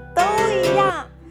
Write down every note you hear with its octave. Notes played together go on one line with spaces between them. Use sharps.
G3 A3 F4 A#4 C#5 D#5
C3 G#3 A4
D3 G3 A3 C#4 G4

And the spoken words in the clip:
都一样，